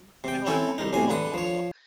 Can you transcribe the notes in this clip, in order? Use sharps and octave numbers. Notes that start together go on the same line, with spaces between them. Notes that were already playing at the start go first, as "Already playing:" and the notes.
C3 G5
C4 C#4 E4 A4
C2 D#4
B1 A2 C3 G#5
D3 B4 D#6
F3 C#5